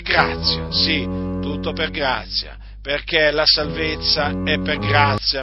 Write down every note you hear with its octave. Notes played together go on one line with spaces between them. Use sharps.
E2
E2
F#2
E2
F#2
G#2